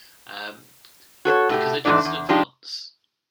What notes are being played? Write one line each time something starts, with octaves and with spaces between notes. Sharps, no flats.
F#4 A4 C5 C#5
A2 A3 G4
E2 G#2 D#3 A3 D4 D5
E2
F3 G#3 D4 D#4 G4